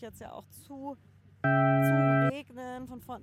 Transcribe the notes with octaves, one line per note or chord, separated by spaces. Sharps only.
C#3 E5 G5